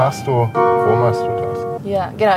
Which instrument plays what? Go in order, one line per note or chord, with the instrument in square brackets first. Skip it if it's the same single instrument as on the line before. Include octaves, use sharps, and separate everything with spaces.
[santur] G5
A#3 F#4 C#6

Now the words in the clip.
machst du? Wo machst du das? Ja, genau.